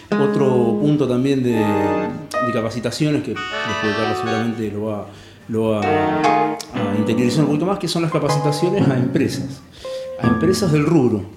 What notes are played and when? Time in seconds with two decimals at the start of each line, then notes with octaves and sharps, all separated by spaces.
0.12 G#3
1.50 D#3 D4 D#4 G#4 A5
2.34 D#5
3.36 F#4 D#6 D7
3.53 A3 D5 E6 A6
3.68 B5 C#6 D6 F#7
3.83 G4 C#6 D6 G6
4.03 F#4 E7
4.26 G4 C#5 F#5 C#6 C#7 F7
5.82 D#3 A3 F#4
6.24 F4 G#4 C#6
6.75 G#2 G3 A#3 D4 B4
8.12 C6
8.29 D3 B4 D#5 G#5 C6
8.79 A2 C3 F#3 C4 C#4
9.85 C5
10.24 F2 A2 A3 B3 D6 G#6